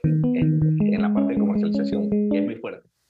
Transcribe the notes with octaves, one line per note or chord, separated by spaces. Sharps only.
D#3
B3
D#3
D#3
G#3
G#3
C#4
G#3
G#3
C#4
G#3
G#3
D4